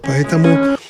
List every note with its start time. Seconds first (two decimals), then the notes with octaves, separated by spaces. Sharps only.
0.04 C#4
0.24 G#3
0.44 C#4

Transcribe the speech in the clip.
Поэтому